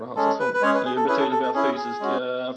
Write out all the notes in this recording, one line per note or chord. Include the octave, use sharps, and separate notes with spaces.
G#3 C#4 G#4 A4
B4
B4
G#3 C#4 G#4 C#5
B4
G#4
A4
C#4 E4 G#4 B4
A4
A4
A4
C#4 E4 G#4
G#4
G#3 C#4 F#4